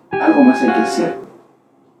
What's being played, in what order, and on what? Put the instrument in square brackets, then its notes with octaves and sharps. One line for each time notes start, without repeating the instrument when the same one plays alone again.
[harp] G4 [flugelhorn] G#5
[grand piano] C#4 F4 F#4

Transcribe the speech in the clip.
algo más hay que hacer.